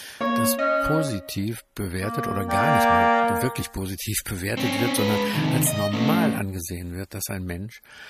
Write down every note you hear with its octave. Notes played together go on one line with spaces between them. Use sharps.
A#3 C#5
C#4 D#5
A#3
A#3 D5 G5
C4 C#4
G#3 B4
C3 D#3
D#5
A3 C#4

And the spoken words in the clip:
das positiv bewertet oder gar nicht mal wirklich positiv bewertet wird, sondern als normal angesehen wird, dass ein Mensch